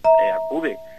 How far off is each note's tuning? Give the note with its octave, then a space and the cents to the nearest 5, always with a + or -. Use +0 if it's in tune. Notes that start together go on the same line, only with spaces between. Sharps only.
E5 -25 A#5 +0